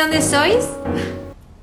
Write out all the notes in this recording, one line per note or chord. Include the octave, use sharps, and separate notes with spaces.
G#1 G#2 D#3 F#3 C#4
B3
E1 E2 D#3 C#4
F#1 E2 D#3 F#3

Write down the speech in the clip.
dónde sois.